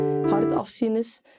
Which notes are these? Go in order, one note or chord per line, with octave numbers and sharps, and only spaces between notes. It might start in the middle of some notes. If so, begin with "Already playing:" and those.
Already playing: D3 G4
E4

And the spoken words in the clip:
hard afzien is.